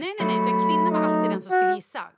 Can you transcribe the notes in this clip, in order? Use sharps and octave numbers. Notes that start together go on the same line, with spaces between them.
F#3 A3 B5
D#4
F#4